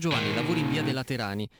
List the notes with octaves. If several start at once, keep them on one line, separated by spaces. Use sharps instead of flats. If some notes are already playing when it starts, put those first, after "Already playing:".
A#2 D#3